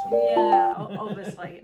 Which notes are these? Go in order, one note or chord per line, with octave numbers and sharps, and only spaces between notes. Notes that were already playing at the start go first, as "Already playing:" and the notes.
Already playing: G5
A#4 D5
F4 A5
G5